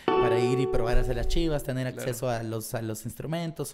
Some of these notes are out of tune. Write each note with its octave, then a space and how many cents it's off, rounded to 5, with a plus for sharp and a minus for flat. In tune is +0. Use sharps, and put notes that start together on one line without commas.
F#4 +25 A4 +0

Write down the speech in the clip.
para ir y probar a hacer las chivas, tener acceso a los, a los instrumentos